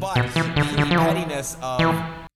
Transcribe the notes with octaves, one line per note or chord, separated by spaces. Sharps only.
B2
E3
D3
D3
F3
E3
E3